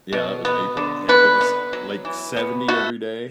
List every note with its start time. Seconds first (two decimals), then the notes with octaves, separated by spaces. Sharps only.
0.13 B2
0.45 B3
0.77 D3
1.09 B3 B4
1.41 B3
1.73 F#3
2.05 E3
2.37 B3
2.68 A3 F#4